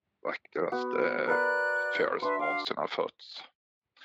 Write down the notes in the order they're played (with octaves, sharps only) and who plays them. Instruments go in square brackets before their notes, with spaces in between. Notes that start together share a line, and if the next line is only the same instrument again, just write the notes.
[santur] B3 F#4
[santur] A#4 B4 F#5 [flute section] D5 F#6
[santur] D4 C6 [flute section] B4 E5
[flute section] F5 [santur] D6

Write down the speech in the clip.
vackraste föl som någonsin har fötts.